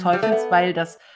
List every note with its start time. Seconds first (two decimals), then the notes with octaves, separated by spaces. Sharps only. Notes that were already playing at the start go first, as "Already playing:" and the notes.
0.13 G3
0.23 A3
0.32 B3